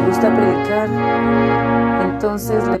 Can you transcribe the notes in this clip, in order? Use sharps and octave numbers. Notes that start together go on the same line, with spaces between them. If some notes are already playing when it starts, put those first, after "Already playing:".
Already playing: A#2 F#3 C#4
G#4
A#2 A#3 C#4 G#4
G#4
A#2 F#3 A#3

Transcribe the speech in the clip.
gusta predicar, entonces le